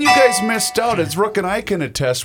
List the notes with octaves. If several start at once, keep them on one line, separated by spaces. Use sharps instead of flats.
D5 F#5 A5 B5 D6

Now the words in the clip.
you guys missed out. As Rook and I can attest,